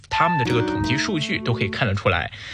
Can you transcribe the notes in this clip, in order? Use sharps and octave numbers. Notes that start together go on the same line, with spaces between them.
A5
F#3 D4 D#4
A3
F#4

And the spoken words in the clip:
他们的这个统计数据都可以看得出来，